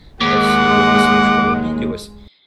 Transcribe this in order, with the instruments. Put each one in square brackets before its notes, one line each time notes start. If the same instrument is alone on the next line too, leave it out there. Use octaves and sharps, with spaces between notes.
[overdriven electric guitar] D#2 [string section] G#3 [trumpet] F#5 [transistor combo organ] D6